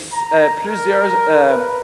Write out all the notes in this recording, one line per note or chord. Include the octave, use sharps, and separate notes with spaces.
A#5
A#4
A#4
B4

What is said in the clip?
euh, plusieurs euh,